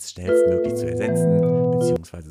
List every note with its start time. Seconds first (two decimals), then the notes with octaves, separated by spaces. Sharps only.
0.27 A3 F4 B4
0.66 A2 B3
1.04 E3 A3
1.43 B2
1.81 F4